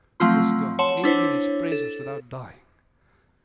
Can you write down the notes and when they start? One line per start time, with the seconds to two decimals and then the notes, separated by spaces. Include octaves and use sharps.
0.20 F3 F#3 A3 C4 F4 C6
0.79 C#5 F#5 A5 C6 E7
1.04 D4 E4 C5 C#5
1.72 A4